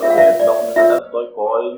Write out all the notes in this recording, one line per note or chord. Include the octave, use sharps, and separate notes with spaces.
F4 A#4 C#5 E5
F5
E5
D5
F4 A#4 C#5 E5